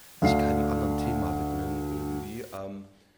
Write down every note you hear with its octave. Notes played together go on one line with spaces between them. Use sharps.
D2 D3 F5 C7